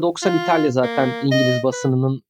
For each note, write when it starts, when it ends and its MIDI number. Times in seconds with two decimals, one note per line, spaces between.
0.22 0.67 65
0.83 1.22 58
1.31 1.59 75
1.72 1.86 71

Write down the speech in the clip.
90 İtalya zaten İngiliz basınının